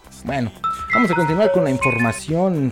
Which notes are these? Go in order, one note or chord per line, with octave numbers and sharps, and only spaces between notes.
E6
E6 B6 C7
A#5 F#6
C#5
C6 C#7 D#7
A6